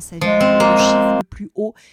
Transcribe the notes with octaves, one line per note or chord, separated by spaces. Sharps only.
F3 G#3
C4
A#3
C4